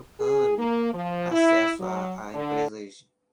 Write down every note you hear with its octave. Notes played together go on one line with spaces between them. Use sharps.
G#4
A#3
F3
E4
F#3
D3